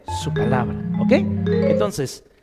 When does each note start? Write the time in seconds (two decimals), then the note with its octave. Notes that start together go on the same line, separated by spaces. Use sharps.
0.08 F2
0.21 D#3
0.36 G#3 G#4
0.51 A#2
0.65 A#2
0.80 F3
0.94 G#3
1.09 G2
1.23 G2
1.37 F3
1.46 G#4
1.52 G#3 A#4
1.62 C#5
1.67 C5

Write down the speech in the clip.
su palabra. ¿Ok? Entonces,